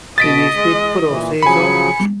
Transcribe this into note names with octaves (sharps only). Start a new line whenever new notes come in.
B2 D#5 A6 B6 D7
G#3
A#2 E3
C#3 F3 F#3 G#5 B5 C#7